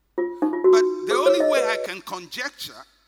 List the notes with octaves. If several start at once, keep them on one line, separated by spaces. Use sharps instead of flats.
F4
D#4
F4
F#4
G#4
C#5
D#5
B4